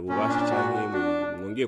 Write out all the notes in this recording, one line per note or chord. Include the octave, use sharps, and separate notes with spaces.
A#2 C#4
D4
F#4
F#4
D4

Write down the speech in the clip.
bubasha mu- mwongeye